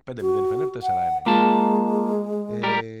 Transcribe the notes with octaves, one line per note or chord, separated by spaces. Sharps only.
F#4
F#5
G#3 A#3 F4 A5
G3 G4 A#4